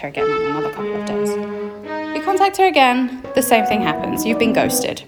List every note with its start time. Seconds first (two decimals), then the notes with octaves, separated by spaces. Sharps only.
0.18 A4
0.77 G#3
1.86 D#4
3.24 C#5
3.37 B3
3.53 F#5
3.71 A#3
3.83 E4
3.99 F#3
4.15 D#4
4.30 D5
4.44 C4
4.65 B3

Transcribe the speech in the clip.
her again in another couple of days. You contact her again, the same thing happens. You've been ghosted,